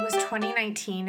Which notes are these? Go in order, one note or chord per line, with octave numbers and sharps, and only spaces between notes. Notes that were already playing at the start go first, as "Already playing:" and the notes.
Already playing: E5
G4 D5
G4 D5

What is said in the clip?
was 2019